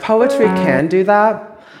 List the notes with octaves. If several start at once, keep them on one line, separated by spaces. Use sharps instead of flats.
C#4
F#3